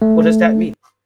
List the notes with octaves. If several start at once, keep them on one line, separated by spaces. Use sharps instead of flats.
A3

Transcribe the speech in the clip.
What does that mean?